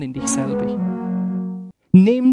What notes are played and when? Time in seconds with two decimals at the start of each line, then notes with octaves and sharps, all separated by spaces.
0.17 A#3 C#4
0.47 G#3 B3
0.77 F#3 A#3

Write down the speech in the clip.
in dich selber. Nimm